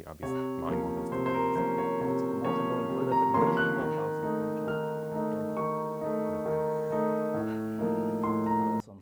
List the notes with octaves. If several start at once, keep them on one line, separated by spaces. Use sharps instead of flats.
C3 C#5
F3 A#3 C#4
C3 C5
C5
A#4
F3 A#3 C#4 C5
C#5
C3 C#5
F3 A#3 C#4 C#5
C3
A#5
F3 A#3 C#4 C6
F#6
D#3
A3 D#4
D#3 F6
A3 D#4
D#3 C#6
A3 D#4
D#3
A3 D#4
A2
F3 A#3 D#4
A2 C6
A#5